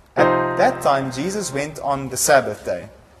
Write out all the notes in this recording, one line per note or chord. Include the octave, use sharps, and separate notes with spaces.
C3 F3 D#4 C5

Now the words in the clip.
At that time, Jesus went on the Sabbath day